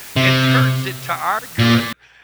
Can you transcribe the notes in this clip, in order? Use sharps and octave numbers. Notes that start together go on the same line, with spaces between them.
C3
A#2